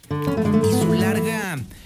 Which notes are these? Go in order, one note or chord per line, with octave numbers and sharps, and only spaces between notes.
D3
E2 C#4
A3
D3 G#3
A3
G#2
B3
E3 G#3
A3
G#2
E3